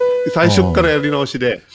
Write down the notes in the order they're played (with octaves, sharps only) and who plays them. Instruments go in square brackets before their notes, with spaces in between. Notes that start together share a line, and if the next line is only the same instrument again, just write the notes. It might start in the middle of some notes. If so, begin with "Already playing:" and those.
Already playing: [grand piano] B4